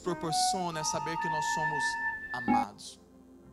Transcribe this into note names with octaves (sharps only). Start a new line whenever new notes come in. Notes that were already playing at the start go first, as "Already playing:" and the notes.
D#4
F#5
A5 A#5 D#6
A6
B3 C#5 G#5 C#7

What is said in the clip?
proporciona é saber que nós somos amados.